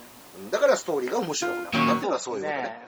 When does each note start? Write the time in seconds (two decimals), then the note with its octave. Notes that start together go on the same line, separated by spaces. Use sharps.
1.42 F4
1.73 A#2 D#3 F#3 C#4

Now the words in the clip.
だからストーリーが面白くなかったっていうのはそういうことね。